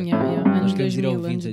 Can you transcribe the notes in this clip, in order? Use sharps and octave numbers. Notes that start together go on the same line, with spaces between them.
A2
C3
C#3
F#2
G2